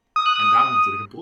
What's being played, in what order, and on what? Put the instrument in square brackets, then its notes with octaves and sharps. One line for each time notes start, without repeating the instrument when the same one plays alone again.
[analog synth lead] D#6
F#6
D#6